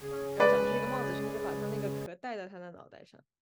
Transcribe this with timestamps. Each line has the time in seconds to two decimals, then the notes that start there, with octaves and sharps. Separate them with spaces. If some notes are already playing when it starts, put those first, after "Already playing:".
Already playing: C#3 G#4
0.10 C#4
0.40 G#3 B4 D5
0.70 C#3
1.01 G#4